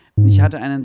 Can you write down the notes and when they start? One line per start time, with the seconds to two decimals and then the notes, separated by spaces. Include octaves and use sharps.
0.18 G#2
0.33 G2